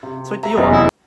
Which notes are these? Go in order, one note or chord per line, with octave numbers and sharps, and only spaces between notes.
C3
E5 A#5
F1 F#2 C#3 E3 B3 D#5
E4 F#5